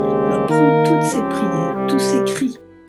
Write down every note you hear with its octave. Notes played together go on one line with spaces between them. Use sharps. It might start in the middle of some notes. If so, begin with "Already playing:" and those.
Already playing: D#2 C#3 G#3 C4 G4
D#3 A#3 D#4 A#4
C#2 C#3 F3 C4 G4
C2 C3 G3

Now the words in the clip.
Alors prends toutes ces prières, tous ces cris,